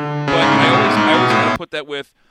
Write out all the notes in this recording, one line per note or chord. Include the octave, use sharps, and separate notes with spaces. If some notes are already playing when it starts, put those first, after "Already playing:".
Already playing: D3
C#3
G#2
A2
B2
A2
G#2
G#2
B2
A2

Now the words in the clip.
But yeah. I always, I always kind of put that with.